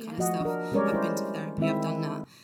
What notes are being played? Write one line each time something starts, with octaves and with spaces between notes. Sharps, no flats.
F3 F#4 D#5 F#5
D4 A#4
G3 G#3 C#4 A#4 C#5 D5
E4 C5
D#3 G#3 C4 E4 E5